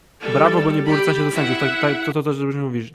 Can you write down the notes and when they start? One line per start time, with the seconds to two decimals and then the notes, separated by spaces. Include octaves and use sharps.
0.20 G3 A4
0.85 G4 B5
1.31 E4 E5 F#5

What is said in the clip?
Brawo, bo nie było rzucania się do sędziów. Tak, tak, to, to też dobrze mówisz.